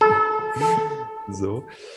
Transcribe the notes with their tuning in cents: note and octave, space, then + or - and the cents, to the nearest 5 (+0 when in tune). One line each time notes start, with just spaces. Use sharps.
A4 -30
A4 +0